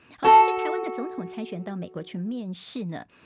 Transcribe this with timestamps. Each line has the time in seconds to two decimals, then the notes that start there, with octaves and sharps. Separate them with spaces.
0.24 F#4 A4